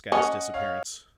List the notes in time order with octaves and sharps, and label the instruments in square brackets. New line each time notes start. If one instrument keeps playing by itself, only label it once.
[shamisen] C#4 [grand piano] D#5 F#5
[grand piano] C#5 F5